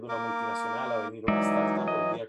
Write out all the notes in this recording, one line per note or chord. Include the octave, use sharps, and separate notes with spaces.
A#3 A#4 D6
E3 F#3 G#3 D#4 D5 E5
D#5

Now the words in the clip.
de una multinacional a venir a una startup. Hoy día